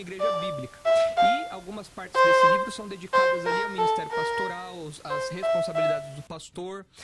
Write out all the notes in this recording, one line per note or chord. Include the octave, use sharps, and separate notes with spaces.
D5
E5
F5
C5
C5
A#4
A4
A#4
C5
E5
E5